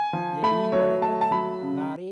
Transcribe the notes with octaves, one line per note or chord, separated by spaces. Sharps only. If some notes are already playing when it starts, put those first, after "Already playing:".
Already playing: G#5
F3
A3 B5
F#3 C#5
A3 A5
A5
F#3 B5
C#3